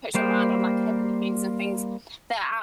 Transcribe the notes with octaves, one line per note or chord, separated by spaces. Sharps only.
G3 A#3 C5 G5